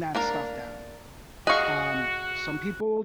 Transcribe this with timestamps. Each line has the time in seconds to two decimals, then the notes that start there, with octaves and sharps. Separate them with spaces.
0.15 A#3 D4 A#4
1.47 F#4 G#4 D#5 F5 C#6 F#6